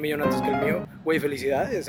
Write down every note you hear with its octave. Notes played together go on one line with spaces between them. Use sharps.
C2 B2 G3 C4 C5
G#5
G#5
F5
D3 G#3 D#5